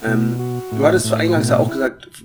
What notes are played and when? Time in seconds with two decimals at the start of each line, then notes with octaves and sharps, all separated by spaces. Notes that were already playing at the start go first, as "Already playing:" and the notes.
0.07 B2
0.39 F#4
0.72 A2
1.04 A2
1.35 B2
1.69 E4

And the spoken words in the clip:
Ähm, du hattest eingangs ja auch gesagt,